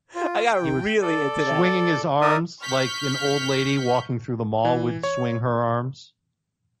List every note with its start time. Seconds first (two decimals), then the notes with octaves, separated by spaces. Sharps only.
0.15 F4
0.52 G5
1.02 A4 D5
2.21 D#4 A#4 D5 E5 D#6
2.62 C#6 F6 G6 B6
4.65 E3
5.03 C#5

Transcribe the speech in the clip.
I got really into that. swinging his arms like an old lady walking through the mall would swing her arms.